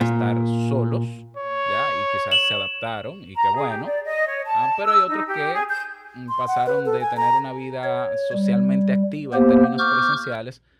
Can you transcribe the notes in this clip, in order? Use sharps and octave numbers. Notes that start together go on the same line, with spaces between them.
A#2
C#5
E7 F#7
A#5
G#4
G4
D5
D#5
C#5
A5
E6
D#4
G4
G#4
G6
C6
F#5
B4
A4
G#5
A#5
C#5
G3
A#3 B3 G4 C5
C#6 D6 F6 G6